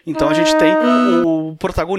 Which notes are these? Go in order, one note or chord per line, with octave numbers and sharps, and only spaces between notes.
D#4
B3 E5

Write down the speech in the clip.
Então a gente tem o protagonista